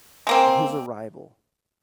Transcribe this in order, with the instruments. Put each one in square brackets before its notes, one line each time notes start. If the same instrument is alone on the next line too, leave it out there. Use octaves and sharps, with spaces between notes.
[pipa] G#3 A#3 C4